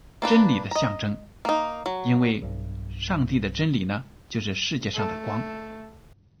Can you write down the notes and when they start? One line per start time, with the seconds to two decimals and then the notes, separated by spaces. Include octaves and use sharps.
0.22 A#3 D4 B4
0.71 D#5 A#5
1.45 A#3 D#4
1.86 F#3
2.42 B1 G2
4.95 A3 A4